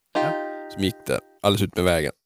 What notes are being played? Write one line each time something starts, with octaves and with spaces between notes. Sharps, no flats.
D#4 F4 G4